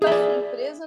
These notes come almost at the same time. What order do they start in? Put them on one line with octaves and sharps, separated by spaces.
G#4 E5 D5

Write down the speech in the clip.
da sua empresa